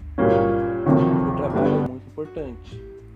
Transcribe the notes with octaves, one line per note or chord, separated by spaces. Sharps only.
A#2 G3 A#3 C#4
F2 C3 D#3 F#3
D3 G3 B3 D4